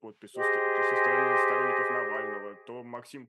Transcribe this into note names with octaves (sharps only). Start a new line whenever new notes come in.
G4 G#4 C5 D#5